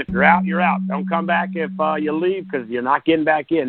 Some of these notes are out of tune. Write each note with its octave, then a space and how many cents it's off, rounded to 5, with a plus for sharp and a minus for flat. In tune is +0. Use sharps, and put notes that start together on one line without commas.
F#3 +35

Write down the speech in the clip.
If you're out, you're out. Don't come back if uh, you leave because you're not getting back in.